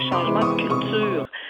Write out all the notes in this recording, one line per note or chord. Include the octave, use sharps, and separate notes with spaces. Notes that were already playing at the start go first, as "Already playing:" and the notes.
Already playing: C3 B5 C#6
C6 D6
E3 G#3 B3
C#6 D#6
C3 C#6 D#6
C#6